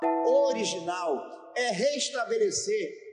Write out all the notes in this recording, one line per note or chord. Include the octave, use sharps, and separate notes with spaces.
E4 B4 E5 F#5 A5